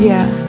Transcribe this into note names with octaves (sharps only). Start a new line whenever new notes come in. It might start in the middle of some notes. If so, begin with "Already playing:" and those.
Already playing: C3 G3 A#3 E4
E3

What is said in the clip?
Yeah.